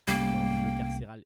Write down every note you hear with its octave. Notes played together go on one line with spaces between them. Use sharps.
C2 G3 A3 A#3 C#4 G5